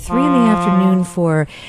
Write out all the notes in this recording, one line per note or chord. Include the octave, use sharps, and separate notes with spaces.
F3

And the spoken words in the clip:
3 in the afternoon for